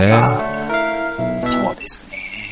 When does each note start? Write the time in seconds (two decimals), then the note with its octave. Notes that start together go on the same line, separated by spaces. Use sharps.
0.07 D3 F#3 C#7
0.39 D3 A3
0.69 E4 A#4 F5
1.19 B1 E4
1.42 B2 E5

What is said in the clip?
が、そうですね。